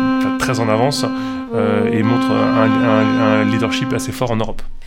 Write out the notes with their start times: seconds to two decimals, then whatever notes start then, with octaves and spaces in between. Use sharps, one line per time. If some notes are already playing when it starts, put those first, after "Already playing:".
Already playing: C4
0.43 C4
0.96 C4
1.50 A#3
2.03 C4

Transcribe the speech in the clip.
très en avance euh, et montre un, leadership assez fort en Europe.